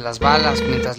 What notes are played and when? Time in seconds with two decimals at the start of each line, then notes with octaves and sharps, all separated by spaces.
0.22 D#2 G3 A3 A#4 B4